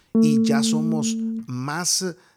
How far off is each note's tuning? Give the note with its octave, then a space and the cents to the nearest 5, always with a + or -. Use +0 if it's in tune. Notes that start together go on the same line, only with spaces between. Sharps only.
A3 +35